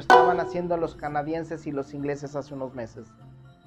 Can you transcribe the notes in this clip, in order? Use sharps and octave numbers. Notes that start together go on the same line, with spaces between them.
F#4 G4 B4